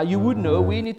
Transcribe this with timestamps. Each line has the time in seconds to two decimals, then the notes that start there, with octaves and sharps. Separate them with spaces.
0.10 G#2
0.35 G#2
0.44 F#2